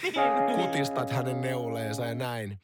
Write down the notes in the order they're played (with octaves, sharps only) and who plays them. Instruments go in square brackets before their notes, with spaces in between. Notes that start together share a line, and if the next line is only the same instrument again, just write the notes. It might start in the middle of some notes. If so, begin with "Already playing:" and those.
[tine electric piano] C#4 G#4 D#5 F5 G#5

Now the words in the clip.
Niin, niin. Kutistat hänen neuleensa ja näin.